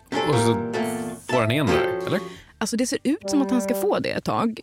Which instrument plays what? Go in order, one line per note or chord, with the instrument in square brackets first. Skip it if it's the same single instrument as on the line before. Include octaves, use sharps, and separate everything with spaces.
[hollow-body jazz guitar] C3 C#4 D4 A4
A#2 E3 G3 A#4
E2 A#2 A3
E5 A5
F3 F#3 C#4 G4 A4 C5
[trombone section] G3